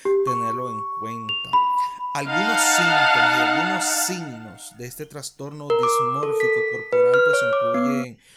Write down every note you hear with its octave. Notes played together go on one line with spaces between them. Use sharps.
G4
C#6
F7
B5
D#4 F5 F#5 A5
A#4
D6
A4
B6
B4
F6
C#5
D6
B3